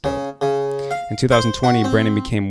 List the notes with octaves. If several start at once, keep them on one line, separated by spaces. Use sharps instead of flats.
C#3
C#3
F5
C5
F#4
C4